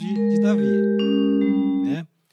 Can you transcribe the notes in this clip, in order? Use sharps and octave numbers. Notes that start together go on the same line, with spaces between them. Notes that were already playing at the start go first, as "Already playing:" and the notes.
Already playing: G#3
A#4
G4
C#4
G3